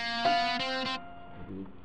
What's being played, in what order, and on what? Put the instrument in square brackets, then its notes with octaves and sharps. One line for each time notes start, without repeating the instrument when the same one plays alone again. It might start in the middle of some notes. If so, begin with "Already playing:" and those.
Already playing: [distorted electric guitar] A#3
[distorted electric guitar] B3 [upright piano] F5
[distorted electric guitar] C4
C4